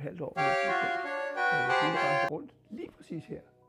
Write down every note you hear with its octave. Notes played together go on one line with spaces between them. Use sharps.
G4 C#5 F5 G5
F4 F#4 C6
D4 C#5
F#4 B4 G5
G4 G#4 C5 F#5 G5 A5
F4 C#5 G5 C6